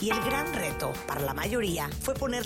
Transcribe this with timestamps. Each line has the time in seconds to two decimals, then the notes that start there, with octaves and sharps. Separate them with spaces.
0.11 A#4 G5 A5 C#6 D6